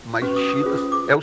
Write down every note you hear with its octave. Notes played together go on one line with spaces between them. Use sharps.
C#4 F#4 B4 C#6
D#6
D#6
C#4 F4 G#4 C5
D#6
D6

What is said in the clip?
mas os xiitas é o